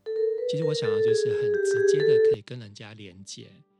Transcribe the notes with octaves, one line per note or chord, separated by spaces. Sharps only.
A4
A#4
B4
A#4
A4
G#4
G#4
G4
G4
G#4
A4